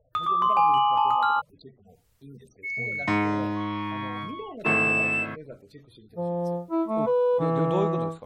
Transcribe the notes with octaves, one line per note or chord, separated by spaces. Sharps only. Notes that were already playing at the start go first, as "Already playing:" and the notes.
D#6
D6
C6
G#5
F#7
A5
D#6
F6
C#7
G#2
C#6
G#1 A3 E4 E7
F3
E4
A3
B4
E3